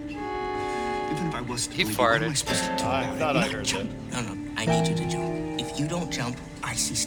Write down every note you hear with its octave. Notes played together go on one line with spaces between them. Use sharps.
F#4 G#4
F3 F#3 G#3 A3 C4 A4
E3 A#4 E5 G5 G#5 D7